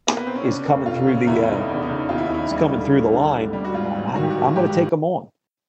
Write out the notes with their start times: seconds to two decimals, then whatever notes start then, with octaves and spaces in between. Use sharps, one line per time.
0.07 A#3
0.17 B3
0.27 C4
0.36 C#4
0.44 C#3 D4
0.65 F1
0.86 F1 F4
1.07 C#3
1.27 E2 E4
1.48 F1
1.55 D#4
1.69 E2
1.74 D4
1.82 D#4
1.89 C#3
2.09 D#2 F4
2.18 E4
2.26 D#4
2.30 D#2 E4
2.51 G3
2.72 D3
2.92 D3
3.12 D3
3.33 D3
3.53 G3
3.64 F#4
3.73 G#2 F4
3.95 A1
4.15 D#3 F#4
4.23 G4
4.30 D#3 F#4
4.56 G#2 G4